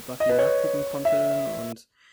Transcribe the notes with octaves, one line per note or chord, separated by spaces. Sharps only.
D#5
B4
C#5
E5